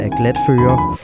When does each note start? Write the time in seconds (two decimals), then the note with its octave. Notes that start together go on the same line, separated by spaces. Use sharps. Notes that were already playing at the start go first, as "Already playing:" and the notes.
Already playing: C2 C3 D#3
0.12 G#5
0.36 G#5
0.58 F1 D#2 D3 F3 B5
0.69 G#5
0.78 B5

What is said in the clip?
af glatfører